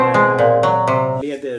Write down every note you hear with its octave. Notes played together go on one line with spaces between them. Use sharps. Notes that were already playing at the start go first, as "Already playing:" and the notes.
Already playing: B2 C4
G#3
A#2
F#3
C3